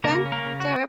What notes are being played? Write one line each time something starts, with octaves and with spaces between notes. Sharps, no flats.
C#3 A#3 A#4
C#4
A#3 A#4
C#3
F#4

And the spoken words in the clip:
kan? Cewek